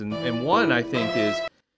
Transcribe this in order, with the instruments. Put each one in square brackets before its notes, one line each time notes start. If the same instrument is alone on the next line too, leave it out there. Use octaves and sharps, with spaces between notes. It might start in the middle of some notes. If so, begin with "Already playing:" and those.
[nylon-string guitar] E3 [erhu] D5
[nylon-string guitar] B3 E4 B4
[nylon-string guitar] F3 [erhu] E5